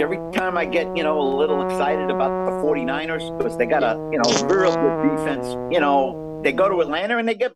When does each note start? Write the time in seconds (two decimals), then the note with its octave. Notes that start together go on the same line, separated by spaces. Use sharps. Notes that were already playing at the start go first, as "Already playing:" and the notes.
Already playing: E3
0.31 F#3
1.47 F#3
1.86 F#3
2.64 E3
3.02 E3
3.80 D#3
4.19 C#3
4.57 E3
4.96 D#3
5.35 B2
5.73 F#3
6.12 D#3
6.51 E3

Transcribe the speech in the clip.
Every time I get, you know, a little excited about the 49ers because they got a, you know, real good defense, you know, they go to Atlanta and they get